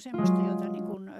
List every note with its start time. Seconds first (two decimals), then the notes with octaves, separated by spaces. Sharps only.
0.14 F4
0.18 G#3
0.23 F#3